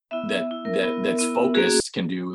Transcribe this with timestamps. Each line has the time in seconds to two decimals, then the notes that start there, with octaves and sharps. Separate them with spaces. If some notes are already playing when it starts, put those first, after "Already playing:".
0.11 B3 E4 E5
0.47 B3 E4
0.65 A#4
0.83 B3 E4
1.19 B3 E4
1.54 A#3 C#4 F#4 G#4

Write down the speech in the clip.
that that that's focused can do.